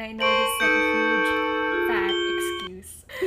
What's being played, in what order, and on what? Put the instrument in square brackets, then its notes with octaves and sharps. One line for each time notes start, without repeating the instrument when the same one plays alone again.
[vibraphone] A#4 A5 [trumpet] C5 [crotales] C#6 D7 F#7
[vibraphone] D#4 B4 [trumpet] A4 [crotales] G6 C#7
[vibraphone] F4 G#4
[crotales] G7